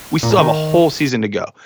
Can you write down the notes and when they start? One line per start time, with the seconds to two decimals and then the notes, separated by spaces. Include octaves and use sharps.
0.23 A#2
0.31 A2
0.38 D#3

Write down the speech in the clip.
We still have a whole season to go,